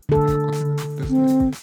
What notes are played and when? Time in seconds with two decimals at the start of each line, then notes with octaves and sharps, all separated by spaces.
0.09 D3 A4
1.09 C4